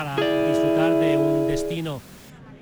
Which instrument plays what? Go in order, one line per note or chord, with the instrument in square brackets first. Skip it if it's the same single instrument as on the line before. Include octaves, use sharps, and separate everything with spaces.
[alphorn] E4 [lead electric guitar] G#4 D5